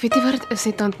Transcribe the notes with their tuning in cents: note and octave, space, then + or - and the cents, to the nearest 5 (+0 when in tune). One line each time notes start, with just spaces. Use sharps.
D#5 +20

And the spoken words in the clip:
weet nie wat dit is nie tant